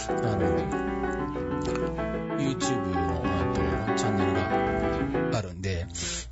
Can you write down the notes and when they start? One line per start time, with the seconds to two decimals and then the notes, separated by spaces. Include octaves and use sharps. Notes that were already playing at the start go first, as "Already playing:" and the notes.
Already playing: A2
0.09 E3 G3 B3 F#4
0.25 A2
0.40 E3 G3 B3 F#4
0.56 G3
0.72 C#4 F#4
0.87 G3
1.03 C#4 F#4
1.19 D3
1.35 F#3 B3
1.51 D3
1.66 F#3 B3
1.82 E3
1.98 A3 E4
2.14 E3
2.30 A3 E4
2.46 F#3
2.61 C#4 G4
2.77 F#3
2.93 C#4 G4
3.08 B2
3.24 G3 C#4
3.41 B2
3.56 G3 C#4
3.72 A2
3.87 G3 C#4 F#4
4.03 A2
4.19 G3 C#4 F#4
4.35 A2
4.50 G3 B3 E4 G4
4.67 A2
4.82 G3 B3 E4 G4
4.99 C#3
5.14 E3 B3 F#4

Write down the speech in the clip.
あの、YouTube の、あと、チャンネルが あるんで、